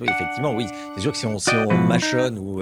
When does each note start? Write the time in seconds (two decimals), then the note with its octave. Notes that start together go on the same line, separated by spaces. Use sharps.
0.08 D4 F#5
1.47 F#4 D5 D#5 G5
1.70 B2 E3 F3 F#4 B4
2.02 D#4